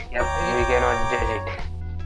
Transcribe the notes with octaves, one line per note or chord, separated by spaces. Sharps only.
C#5 G5 A#5 D6